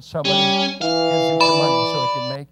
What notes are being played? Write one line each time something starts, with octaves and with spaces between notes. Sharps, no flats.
G3 C#4
E3 F5
D5 B5